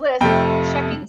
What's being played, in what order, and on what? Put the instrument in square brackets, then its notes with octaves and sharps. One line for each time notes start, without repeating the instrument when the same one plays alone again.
[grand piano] F2 C3 F3 A3 G5